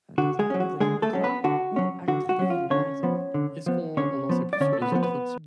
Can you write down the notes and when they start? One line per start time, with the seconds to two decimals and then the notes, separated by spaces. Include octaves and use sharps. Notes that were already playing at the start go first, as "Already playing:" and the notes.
0.18 D3 F#4
0.39 G#3 G#4
0.50 F#3 C#4
0.60 F#4
0.80 D3 G#3 G#4
1.02 A3 A4
1.13 F#3 C#4
1.23 B3 B4
1.44 D3 F#4
1.76 F#3 C#4
2.08 D3 F#4
2.29 F#4
2.39 F#3 C#4
2.50 F4
2.70 D3 C#4 C#5
3.03 F3 B3
3.34 D3
3.66 F3 B3
3.97 D3 C#4 C#5
4.29 F3 B3
4.53 D5
4.60 D3 C#4 C#5
4.73 A4
4.82 B3 B4
4.92 F3 B3
5.03 B3 B4